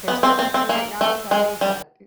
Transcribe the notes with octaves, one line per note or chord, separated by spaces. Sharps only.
B3
C4
C4
C4
A#3
A3
G#3
G3